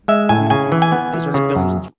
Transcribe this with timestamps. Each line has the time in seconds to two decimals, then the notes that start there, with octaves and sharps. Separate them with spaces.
0.08 G#3 E5
0.29 A2 G#5
0.50 C#3 G#5
0.72 E3
0.82 G#5
0.92 B3
1.13 E3
1.34 C#3
1.56 F#2